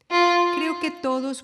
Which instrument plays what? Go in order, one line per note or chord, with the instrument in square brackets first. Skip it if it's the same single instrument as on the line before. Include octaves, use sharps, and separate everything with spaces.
[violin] F4